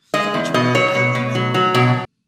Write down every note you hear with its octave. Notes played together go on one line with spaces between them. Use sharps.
G#3 D#5
E2
B2 D#5
F#3 C#5
B2
B2
F#3
F#3
B2